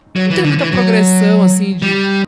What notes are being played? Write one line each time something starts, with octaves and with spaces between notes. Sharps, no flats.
F#3
E3
D3
E3
F#3
G3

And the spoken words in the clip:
não tem muita progressão, assim, de,